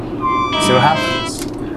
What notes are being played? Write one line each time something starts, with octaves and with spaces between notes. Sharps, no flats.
C6 D6
D2 G2 D#4 E4
C5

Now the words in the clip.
See what happens.